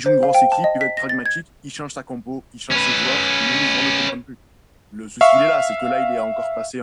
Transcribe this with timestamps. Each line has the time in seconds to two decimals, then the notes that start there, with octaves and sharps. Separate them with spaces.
0.06 C5
0.23 F5
0.34 G5
0.52 A5
0.64 D#5
0.81 B6
0.97 A#6
1.09 A6
1.26 G#6
2.72 C#4 B4
5.21 E5 F5 C#6